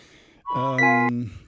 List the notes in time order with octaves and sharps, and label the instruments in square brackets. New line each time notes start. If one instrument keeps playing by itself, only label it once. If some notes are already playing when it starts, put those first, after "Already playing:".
[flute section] B5 C#6
[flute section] F4 A#4 F5 [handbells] G#5 B6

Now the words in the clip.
ähm,